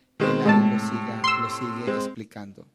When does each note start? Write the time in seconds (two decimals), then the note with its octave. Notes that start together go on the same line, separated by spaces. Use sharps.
0.20 D#3 G#3 C4
0.45 A2 C3 G#3 A5
1.24 C6 E6
1.87 G#3 C4